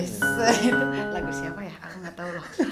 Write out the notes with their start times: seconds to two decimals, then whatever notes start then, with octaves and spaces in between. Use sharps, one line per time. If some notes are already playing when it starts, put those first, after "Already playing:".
0.22 C#3 F#6
0.46 G#3
0.72 C#3 F#6
0.97 G#3
1.23 C#3